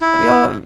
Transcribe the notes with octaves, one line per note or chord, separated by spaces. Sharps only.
E4